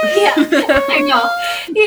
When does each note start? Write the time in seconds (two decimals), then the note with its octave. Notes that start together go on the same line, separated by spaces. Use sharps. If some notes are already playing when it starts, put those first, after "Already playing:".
Already playing: D#5
0.72 C#5
1.14 F5